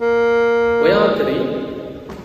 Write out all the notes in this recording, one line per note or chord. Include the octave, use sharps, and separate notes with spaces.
A#3